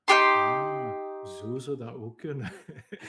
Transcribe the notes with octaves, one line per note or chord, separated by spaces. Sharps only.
D#4 F4 G4 C6